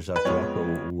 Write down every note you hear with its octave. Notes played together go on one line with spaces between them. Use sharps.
B4
F2 F3 G#3 B3 C#5